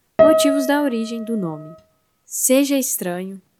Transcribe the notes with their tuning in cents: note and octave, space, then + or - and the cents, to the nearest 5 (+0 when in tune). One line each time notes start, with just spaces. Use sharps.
D#5 +35